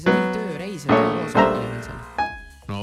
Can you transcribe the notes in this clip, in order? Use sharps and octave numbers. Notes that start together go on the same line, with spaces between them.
F#3 B3
A#1 A3 C#5
A#1 G3 A3 C5 E5 A#5
G#5